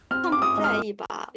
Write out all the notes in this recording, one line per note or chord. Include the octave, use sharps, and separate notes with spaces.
C4 F6
D6
D#6
G#3
F6